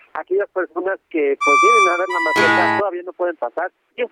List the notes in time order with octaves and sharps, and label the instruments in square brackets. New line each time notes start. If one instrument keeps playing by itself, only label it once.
[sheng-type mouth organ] D6
B5
[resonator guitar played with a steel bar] A2 G#3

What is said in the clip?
Aquellas personas que pues vienen a ver la maqueta todavía no pueden pasar y es